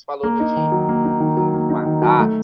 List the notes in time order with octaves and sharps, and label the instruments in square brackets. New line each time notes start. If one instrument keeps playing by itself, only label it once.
[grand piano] A#3
D#4
D#3
F#3
A#3
D#4
D#3
F#3
A#3
D#4
D#3
F#3
A3